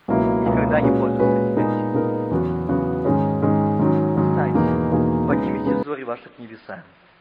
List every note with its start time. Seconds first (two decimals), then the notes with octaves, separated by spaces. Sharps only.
0.08 C#2 B2 F#3 A#3 E4
0.46 C#2 B2 F#3 A#3 E4
0.82 A#2 G#3 C#4 F#4 B4
1.20 A#2 G#3 C#4 F#4 B4
1.56 A#2 G#3 B3 D#4 A#4
1.94 A#2 G#3 B3 D#4 A#4
2.31 E2 C#3 F#3 B3 F#4
2.68 E2 C#3 F#3 B3 F#4
3.05 G#2 D#3 G#3 C#4
3.42 G#2 D#3 G#3 C#4
3.79 G#2 D#3 F#3 C#4
4.17 G#2 D#3 F#3 C#4
4.54 E2 B2 A#3 D#4 G#4
4.91 E2 B2 A#3 D#4 G#4
5.28 C#3 G#3 B3 D#4
5.66 C#3 G#3 B3